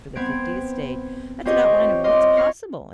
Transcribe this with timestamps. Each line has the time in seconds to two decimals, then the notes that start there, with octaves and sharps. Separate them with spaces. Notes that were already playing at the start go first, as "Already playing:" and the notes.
0.15 B3 C4 G#6 D7
1.45 C4 F4 G4 C#5 D#5
2.04 D#5 C6 D6 F6
2.37 C#6 F6 G#6 A#6 C7 C#7